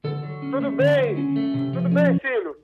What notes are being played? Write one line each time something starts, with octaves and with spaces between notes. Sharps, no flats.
D3 A4
F#3
C#4
A3
D3
F#3
C#4
A3
C3
F3
C#4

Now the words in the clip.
Tudo bem, tudo bem, Ciro.